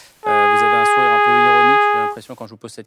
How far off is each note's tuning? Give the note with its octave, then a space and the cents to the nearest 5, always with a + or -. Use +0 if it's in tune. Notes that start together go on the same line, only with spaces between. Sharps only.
G#4 -5